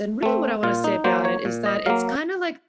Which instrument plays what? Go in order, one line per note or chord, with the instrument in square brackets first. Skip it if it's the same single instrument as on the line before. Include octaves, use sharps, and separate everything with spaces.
[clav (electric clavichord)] A3 C4
A#2 F4
D#4
F#3 A#3 C5
C#5
A#2
D#5
F#3 A#3 F5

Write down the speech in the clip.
And really what I want to say about it is that it's kind of like